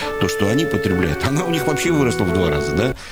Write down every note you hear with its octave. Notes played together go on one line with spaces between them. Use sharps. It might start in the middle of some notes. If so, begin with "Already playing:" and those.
D4 A4
C#3
C#3 F#4
G4
F#4
G4
B3
F#4
E2 F#4
A3
C3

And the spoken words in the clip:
то, что они потребляют, она у них вообще выросла в два раза, да,